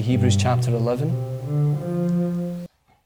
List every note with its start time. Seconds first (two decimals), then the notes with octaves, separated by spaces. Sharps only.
0.10 G2
0.44 B2
1.10 C3
1.44 D3
1.77 F3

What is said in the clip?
Hebrews chapter 11?